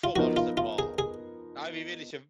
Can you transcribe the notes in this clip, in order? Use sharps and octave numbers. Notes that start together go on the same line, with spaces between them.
F4
F3 B3 D#4 F#4 A#4
F4
F4
G#4
G#4